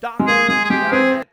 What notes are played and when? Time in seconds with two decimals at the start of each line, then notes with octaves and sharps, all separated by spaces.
0.19 G#3
0.27 A#3 G#4
0.48 G#3 G#4
0.65 G#4
0.70 G#3 G4
0.92 C4 G#4